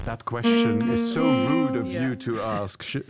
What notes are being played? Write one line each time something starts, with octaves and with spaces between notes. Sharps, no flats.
A#3
A#3
C4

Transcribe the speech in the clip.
That question is so rude of you to ask.